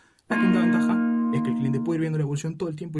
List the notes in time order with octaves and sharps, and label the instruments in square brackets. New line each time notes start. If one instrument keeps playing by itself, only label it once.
[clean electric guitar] A#3 D#4 F4